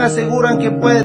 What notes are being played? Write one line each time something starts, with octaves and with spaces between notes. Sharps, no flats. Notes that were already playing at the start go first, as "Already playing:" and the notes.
Already playing: D#3
D#3
C#3
C#3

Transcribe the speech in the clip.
aseguran que puede